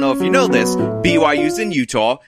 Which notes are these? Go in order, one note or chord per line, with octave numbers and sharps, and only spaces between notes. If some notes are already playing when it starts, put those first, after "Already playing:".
Already playing: C#4
F#3
B3
A2
D4
F4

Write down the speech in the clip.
know if you know this. BYU's in Utah.